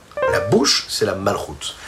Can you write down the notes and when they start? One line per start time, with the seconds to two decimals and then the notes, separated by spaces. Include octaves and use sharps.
0.17 D5
0.22 C5
0.28 A#4
0.33 D5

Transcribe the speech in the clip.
La bouche, c'est la malchoute.